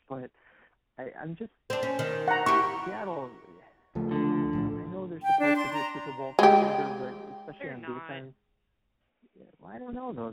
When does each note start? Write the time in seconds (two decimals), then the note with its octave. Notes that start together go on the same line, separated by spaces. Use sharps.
1.70 C4 D4
1.83 C#4
1.99 D#3
2.28 F#5 A#5
2.46 E4 G4 C#6
3.95 C#2 F3 A3
4.11 D3
4.53 A#1 A2 F3
5.23 G5
5.40 D4
5.56 C6
5.73 A#5
6.39 G#3 G4